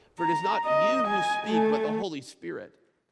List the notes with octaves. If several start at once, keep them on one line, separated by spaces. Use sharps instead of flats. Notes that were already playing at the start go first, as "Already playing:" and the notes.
A#5
D#5
G#5
A3